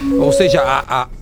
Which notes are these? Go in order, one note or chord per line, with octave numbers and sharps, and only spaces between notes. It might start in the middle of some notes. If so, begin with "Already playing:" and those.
C#4
B4
C#5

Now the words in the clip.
ou seja, a, a-